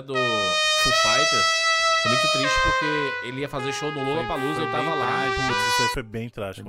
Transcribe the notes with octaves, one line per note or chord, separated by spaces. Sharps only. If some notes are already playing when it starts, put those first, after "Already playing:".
D#5
E5
D#5
C5
B4
G#4
G#4
G4
B4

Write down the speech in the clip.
Do Foo Fighters. Foi muito triste porque ele ia fazer show no Lola Palusa, foi eu tava bem lá. trágico. Putz, né? isso aí foi bem Foi trágico.